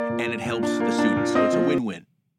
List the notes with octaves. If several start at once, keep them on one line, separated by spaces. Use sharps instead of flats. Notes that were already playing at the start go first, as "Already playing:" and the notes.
Already playing: A#3 D5
A#2
A#2
A#2
D4
A#3
D4
A#2
C4 D#5
F3